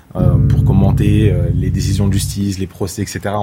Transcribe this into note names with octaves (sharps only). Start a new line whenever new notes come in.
G1 C2 A2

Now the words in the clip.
euh, euh, pour commenter les décisions de justice, les procès, etc.